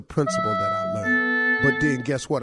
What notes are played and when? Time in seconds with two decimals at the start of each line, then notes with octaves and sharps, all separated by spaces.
0.27 F#3 E5
1.04 B3 A4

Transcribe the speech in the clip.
principle that I learned. But then guess what?